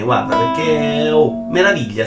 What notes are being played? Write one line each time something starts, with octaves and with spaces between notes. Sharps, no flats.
C4 B5
E4
A#3 E5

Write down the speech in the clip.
guarda, perché oh, meraviglia